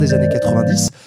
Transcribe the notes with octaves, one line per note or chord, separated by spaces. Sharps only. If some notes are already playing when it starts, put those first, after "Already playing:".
Already playing: F#2 D#3 G#3
C5 D5
G#2 E3 G3 A#3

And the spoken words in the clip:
des années 90.